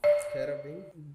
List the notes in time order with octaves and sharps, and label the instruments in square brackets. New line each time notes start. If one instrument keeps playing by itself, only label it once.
[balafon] D5